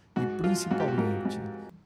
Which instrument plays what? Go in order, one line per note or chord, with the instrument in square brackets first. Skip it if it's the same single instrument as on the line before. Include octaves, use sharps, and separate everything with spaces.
[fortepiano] G#2 F#4
F3 F4
G#2 F#4
G4
F#4
G#2 A#4
G#2